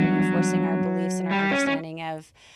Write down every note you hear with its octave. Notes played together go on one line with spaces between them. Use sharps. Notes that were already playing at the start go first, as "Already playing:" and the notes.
Already playing: E3 F#3 G3 B3 D4
G3
C#4
C#4